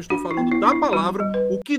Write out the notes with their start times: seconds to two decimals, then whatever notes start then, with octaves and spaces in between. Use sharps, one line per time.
0.10 D4 F#4
0.31 E4
0.37 B3
0.52 E4
0.65 D4
0.72 E4
0.93 G3 F#4
1.20 G3
1.34 B4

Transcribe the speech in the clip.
estou falando da palavra, o que